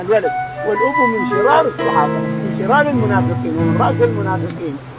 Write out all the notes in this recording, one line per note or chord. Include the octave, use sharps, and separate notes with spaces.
F#5
D5
B5
B5
B3
G#4
A#4
D#3 A3 E4 A#4 C5
G#2 B2 B3
A2 E3 D4